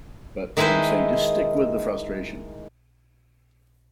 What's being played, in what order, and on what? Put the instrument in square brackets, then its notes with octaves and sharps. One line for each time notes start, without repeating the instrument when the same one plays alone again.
[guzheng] D#3 G#3 E4 G#4 B4 C5